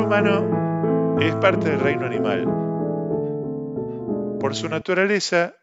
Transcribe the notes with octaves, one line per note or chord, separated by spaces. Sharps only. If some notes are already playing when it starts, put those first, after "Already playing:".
Already playing: A2 G#3 G#4
F3 A3
E3
A3 C4
A2
F3 G#3
G#4
B2 F4
A3 C4
E3 G#3 G#4
A3 D4
D3 A3 A4
A3 C4
B2 A3 A4
F4
G#3 A3 D4 G#4
A2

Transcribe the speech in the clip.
humano es parte del reino animal. Por su naturaleza,